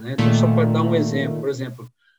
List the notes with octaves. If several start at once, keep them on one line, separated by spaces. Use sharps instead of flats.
A#2 D#3 A3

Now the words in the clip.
Né? Então, só para dar um exemplo, por exemplo,